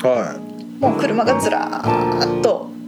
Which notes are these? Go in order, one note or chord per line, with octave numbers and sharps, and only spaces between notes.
G#3
D3 D#3 F#3 G#3 E4
G2 D#3 F#3 B3 C#4 C#5
D#4 G#4
D2 A#2 D3 F3 A#4 A5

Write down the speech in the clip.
はもう車がずらーっと